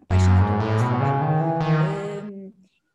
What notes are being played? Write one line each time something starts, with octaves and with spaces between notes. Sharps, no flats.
F#2
G#2
A2
B2
C#3
D#3
E3
D#3